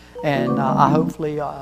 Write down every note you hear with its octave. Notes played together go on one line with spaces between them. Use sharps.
B4 A#5
E3 A#3 E4 F#4 D5
D3 A3 B4 C5 C#6 D6
D3 G3 C4 D#5 A#5
F3 A#3 C4 D#4 E4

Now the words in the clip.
and uh, I hopefully uh,